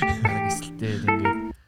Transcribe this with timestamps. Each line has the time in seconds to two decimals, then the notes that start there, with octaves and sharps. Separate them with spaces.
0.02 A3 G4
0.25 A4
0.29 E3 G4
0.55 D4
0.82 A#3
1.08 E4 A4
1.25 A#4
1.34 A3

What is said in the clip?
Бараг эсэлтэй ингээд